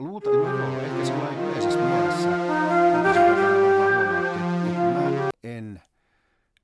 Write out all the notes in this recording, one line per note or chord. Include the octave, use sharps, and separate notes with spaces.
C3 G#4
G4
C#3
F4
D#3 D#4
F4
F3 F4
F3
D#4
F4
G3 D#4
G4
F4
G4
F3
D#4
C#3 F4
F4
G4